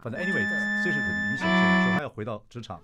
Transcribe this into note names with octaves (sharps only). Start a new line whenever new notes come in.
G#3 A6
F#3 E4 D6 A6